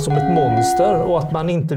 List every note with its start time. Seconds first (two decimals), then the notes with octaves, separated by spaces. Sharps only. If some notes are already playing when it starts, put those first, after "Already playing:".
Already playing: G#4
0.10 F#5
0.15 F5
0.22 C#4
0.36 F#5
0.51 F4
0.57 F#5